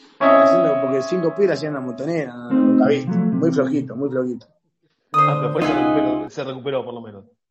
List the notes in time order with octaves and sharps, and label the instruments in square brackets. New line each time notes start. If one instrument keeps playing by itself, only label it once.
[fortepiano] C4 C#4 E4 C#5 D#5 E5
[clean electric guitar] A3 C4 D#4
C3
F3 F#3 A3
C3
[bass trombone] D3 [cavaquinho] C5 D#6
[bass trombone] C#2 [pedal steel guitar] D#4 F#5 [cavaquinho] F4 E5 G#5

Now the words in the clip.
haciendo, porque el 5 pi hacía una montonera, nunca visto. Muy flojito, muy flojito. Ah, pero después se recuperó, se recuperó por lo menos.